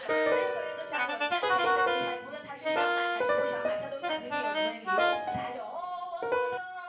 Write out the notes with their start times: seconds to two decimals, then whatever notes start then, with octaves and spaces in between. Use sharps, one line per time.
0.09 D#4 A#4
0.26 D5
0.32 B4
0.93 D4
0.98 B3
1.08 D4
1.20 D4
1.31 F4
1.43 G#4 B4
1.50 F#4
1.58 F4
1.64 F#4 A#4
1.77 F#4
1.86 F4 B4
2.66 D#4
2.76 D4 F4 A#4
3.20 B4
3.29 D5
3.38 B4
3.65 D#5
4.03 F4
4.09 D#4
4.31 D4
4.43 D4
4.54 D#4
4.87 F#4
4.98 F4 D#5
5.12 G#5
5.27 F#5
6.22 A#4
6.32 B4